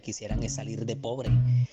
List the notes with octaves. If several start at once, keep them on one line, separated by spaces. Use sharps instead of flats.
C#3
B2